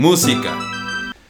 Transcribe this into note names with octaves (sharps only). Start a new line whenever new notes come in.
A2 G3 B3 E6
D6
B5
E6
G6
G6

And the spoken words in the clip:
Música.